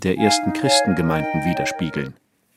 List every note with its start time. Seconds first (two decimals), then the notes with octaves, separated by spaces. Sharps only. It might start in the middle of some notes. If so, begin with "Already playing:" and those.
0.17 D#4 F5 G#5
0.39 D#4
0.62 C#5 F5 G#5
0.85 A#4
1.06 D#4 D#5 G5
1.29 D#4
1.52 C#5
1.74 A#4